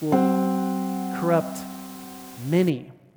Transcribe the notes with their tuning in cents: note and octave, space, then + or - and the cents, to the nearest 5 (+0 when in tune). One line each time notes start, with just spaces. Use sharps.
G3 -45 C4 +0 F#5 +0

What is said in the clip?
will corrupt many.